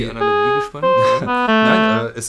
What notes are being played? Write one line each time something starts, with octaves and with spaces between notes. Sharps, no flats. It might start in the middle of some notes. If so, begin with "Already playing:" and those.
G#4
C5
B3
A3